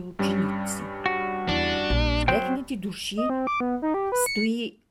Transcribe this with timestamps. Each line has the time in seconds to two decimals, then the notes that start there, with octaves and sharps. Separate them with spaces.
0.19 G2 G3 C#4
1.06 F#4
1.49 E2 D4
1.90 A#1
2.28 F#3 C4 C5 G5
3.17 D#5
3.30 C4
3.47 D6
3.60 B3
3.82 D#4
3.94 G4
4.12 B4
4.26 C#7